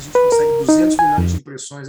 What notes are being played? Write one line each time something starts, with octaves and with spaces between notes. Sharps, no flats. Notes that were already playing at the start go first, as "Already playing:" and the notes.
B4
A#4
D#4
G#5
F2